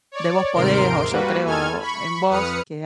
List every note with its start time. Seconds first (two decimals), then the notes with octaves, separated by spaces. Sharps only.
0.12 C#5 D5
0.52 D#2 G#2 C3 A#4 C6 D7
1.10 G3 A#3 F#4 B4
1.44 E2 A4 G#5 F6 G#6
1.80 B5 C#6
2.29 F2 B4 D#6 F6 C#7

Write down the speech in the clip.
de vos podés, o yo creo en vos, que